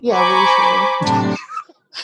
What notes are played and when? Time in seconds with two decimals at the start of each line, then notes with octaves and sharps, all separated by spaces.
0.13 C5 G#5 A#5 B5 C#6 D6
1.02 A2 C3 F#3 D4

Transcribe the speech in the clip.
yeah, way shorter.